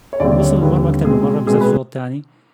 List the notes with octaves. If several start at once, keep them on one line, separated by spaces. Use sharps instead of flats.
C#5
D#2 D3 G3 C4 D5
C#5
D#2 D3 G3 C4 B4
B2 G#3 C4 G#4
B2 G#3 C4 G#4
B4